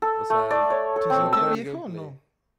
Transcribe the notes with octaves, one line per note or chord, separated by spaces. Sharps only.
A4
A3
D5
C#5
A4
C4
E6